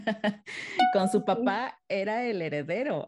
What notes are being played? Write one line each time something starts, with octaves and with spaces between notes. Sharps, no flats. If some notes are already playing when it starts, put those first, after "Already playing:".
F#5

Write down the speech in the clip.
Con su papá era el heredero.